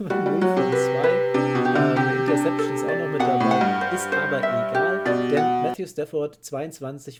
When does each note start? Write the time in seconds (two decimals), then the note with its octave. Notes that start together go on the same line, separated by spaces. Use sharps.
0.10 G3 F#4
0.26 G3
0.41 F#3 F#4
0.57 C3
0.72 B4
1.04 B4
1.34 C3 D4
1.55 B2
1.65 G4
1.75 D3
1.96 C3 G4
2.28 D4
2.59 A4
2.88 D5
3.20 B2 F#5
3.40 A2
3.51 F#5
3.61 G2
3.81 C5
4.12 C5
4.43 E5
4.75 G4
5.05 B2 D5
5.37 F#5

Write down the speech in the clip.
0 von 2, äh, eine Interception ist auch noch mit dabei, ist aber egal, denn Matthew Stafford 22